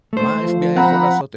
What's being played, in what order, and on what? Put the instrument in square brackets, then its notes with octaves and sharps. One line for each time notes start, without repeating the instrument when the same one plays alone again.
[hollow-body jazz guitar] A3 C5
[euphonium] F3
[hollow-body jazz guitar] C4 [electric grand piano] F#5 A#5 B5